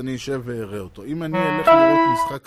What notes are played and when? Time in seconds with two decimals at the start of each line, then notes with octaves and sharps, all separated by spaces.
1.33 F#3
1.67 E4 E5 B5